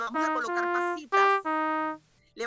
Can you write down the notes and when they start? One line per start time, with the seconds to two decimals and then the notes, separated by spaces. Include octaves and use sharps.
0.14 D#4
0.48 F4
1.13 G4
1.46 D#4